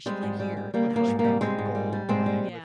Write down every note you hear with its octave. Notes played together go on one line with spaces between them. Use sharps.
G3 G#3 C4
G#2
G3
G3
G3 A#3
G3
A#3
G#2
A#3
G3
G3 G#3 C4
G#2
G3
G3
G#2 G#3 C4
G3